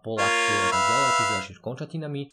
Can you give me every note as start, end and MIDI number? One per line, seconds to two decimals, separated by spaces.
0.18 0.71 58
0.18 0.71 65
0.18 0.71 73
0.72 1.40 71
0.72 1.40 76
0.72 1.40 77